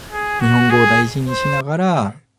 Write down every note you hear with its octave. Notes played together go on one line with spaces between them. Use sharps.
G#4
F#4
G#4
C5